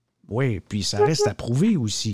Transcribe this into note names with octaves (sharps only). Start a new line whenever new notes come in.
G#4
G#4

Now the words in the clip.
Oui, puis ça reste à prouver aussi.